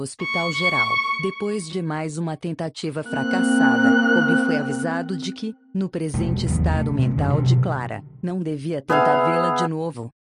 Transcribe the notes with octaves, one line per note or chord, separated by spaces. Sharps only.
C#6
A#3 C4 F#6
E1 C2 G3 A3
G1 D#2 F3 B3
C3 A3
C3 G#3
F#2 D3 F#3 C#4
B2 D3 F#3
B3 G#4 E5 F5